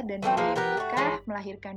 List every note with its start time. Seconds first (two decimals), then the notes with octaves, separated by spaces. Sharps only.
0.22 E3 A3 A#3 C4
0.37 E3 F3 G#3 A#3
0.56 B3 G4 A#4 B4
0.77 A3 F#4
0.97 E3 F3 G#3 C#4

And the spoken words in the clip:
dan Nurie menikah, melahirkan